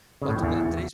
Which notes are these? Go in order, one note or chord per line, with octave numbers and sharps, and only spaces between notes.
C#3
A2
F2
E2